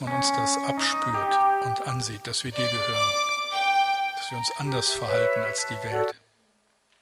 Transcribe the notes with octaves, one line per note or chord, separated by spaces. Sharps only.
C#4
D#4
G4
D5
D6
G5
A#5
G4
E5
B4 C#5 E5
A5
F#4 A4 D5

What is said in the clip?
man uns das abspürt und ansieht, dass wir dir gehören, dass wir uns anders verhalten als die Welt.